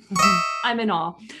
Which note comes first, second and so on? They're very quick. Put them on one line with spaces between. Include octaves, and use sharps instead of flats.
C#6 D#5 E5